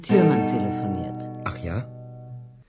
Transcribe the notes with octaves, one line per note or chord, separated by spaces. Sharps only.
B2 G3 D#4 A4